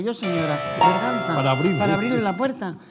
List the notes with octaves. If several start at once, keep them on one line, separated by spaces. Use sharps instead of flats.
C2 D5 E5
F#4 F5 A#5